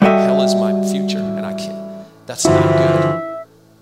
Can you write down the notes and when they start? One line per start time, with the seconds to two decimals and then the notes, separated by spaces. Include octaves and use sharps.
0.02 G3 F#4 G4 A4 D#5 E5
2.45 G2 D3 E3 F3 E4 F#4 E5